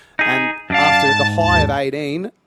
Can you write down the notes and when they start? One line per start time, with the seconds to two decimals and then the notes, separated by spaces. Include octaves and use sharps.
0.19 D#4 G#4
0.70 F#2 D4 F5 A5
1.05 G#2
1.39 D#2 A5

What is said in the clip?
and after the high of 18